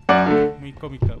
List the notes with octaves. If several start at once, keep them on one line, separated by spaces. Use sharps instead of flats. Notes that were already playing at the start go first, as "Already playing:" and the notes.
F#2 D5 F#5
D3 A3